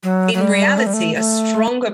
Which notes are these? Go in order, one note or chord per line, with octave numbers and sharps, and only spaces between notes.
F#3
F#3
G3
A3
G3
A3
A3